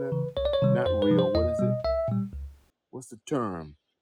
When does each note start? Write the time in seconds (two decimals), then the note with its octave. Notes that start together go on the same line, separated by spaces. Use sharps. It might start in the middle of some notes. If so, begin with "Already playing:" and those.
Already playing: B4
0.12 C#3 E3
0.37 C2 C#5
0.45 D5
0.53 C#5
0.62 C3 D#3 G3
0.86 F2 C5
1.02 B4
1.11 C3 F3
1.19 C5
1.35 E2 D#5
1.59 B2 G3
1.83 C2 E5
2.08 A#2 G3
2.33 C#2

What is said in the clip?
Lynn? Not real. What is it? What's the term